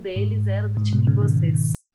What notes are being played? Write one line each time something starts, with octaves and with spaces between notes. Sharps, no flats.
G#2
G#2
B2
C#3
D#3